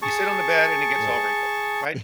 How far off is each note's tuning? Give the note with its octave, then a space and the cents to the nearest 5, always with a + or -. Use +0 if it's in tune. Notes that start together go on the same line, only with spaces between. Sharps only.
G#4 +0 A5 +0 C#6 +0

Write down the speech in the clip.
You sit on the bed and it gets Yeah. all wrinkled, right?